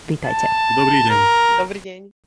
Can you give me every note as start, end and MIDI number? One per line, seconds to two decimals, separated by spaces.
0.25 1.07 81
1.09 1.62 70